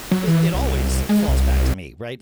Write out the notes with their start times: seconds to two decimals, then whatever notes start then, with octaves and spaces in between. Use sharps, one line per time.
0.11 F#3
0.27 E3
0.54 C2
1.09 G#3
1.28 C2